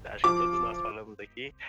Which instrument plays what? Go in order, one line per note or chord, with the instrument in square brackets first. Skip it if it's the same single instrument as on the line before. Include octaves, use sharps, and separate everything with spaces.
[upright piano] F3 D6